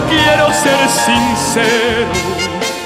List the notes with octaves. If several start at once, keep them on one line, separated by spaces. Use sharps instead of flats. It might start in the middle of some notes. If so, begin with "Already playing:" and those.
Already playing: C3 D#3 G#3
B5
A#5
C#2 G5 A5
G5 A5
C#3 F3 A#3 D4
G#5 A#5
C#2 G#5 A#5
C#3 F3 A#3 D4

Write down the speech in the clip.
quiero ser sincero.